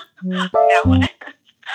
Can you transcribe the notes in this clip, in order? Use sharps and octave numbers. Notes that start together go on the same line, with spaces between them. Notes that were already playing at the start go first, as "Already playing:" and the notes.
F#3
A4 D5 E5 F5
F#2 C4